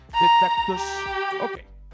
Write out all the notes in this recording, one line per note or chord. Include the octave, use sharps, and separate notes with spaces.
A#5
G4